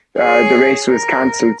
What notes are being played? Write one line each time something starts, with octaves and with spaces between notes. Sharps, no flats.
G#4 C#5
A#4